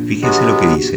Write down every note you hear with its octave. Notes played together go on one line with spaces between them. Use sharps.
F#3 G#3 B3 F#4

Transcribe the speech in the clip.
Fíjense lo que dice